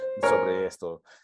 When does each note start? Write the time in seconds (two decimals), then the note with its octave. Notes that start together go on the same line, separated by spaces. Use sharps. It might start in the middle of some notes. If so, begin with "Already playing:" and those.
Already playing: C5
0.23 G#3 C4 A#4 C#5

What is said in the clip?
sobre esto,